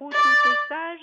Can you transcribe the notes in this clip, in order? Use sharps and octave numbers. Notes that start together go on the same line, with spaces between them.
D5